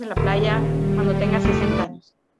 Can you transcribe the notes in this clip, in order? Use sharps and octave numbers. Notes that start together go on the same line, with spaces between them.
D#1 C#3
G3
F1 D2 A3 E4 B4 D5